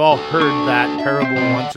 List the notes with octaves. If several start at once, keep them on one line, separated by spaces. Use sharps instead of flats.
F#4 A4
D4 C#6
E5
C4 C5
B1 B2
D5 F#5